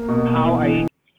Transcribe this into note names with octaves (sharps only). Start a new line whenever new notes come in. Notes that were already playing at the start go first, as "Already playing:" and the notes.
Already playing: A#3
B2
B2
E3
E3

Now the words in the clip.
how I